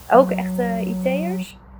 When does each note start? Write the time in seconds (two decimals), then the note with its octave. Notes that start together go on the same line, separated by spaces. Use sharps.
0.14 F#3